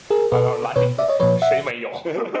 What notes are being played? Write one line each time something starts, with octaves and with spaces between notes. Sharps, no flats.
G#4 A#4
B2 A4 B4
B2 B4 C#5
D5 E5
C#5 D#5
A#2 F3 B4 C#5
E5 F#5